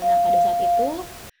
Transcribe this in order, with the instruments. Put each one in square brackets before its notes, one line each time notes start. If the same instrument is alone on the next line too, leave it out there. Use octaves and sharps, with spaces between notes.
[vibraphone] F5